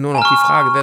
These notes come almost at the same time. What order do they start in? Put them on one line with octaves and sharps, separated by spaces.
G#5 A#5 F6 C#6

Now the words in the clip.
nur noch die Frage, wer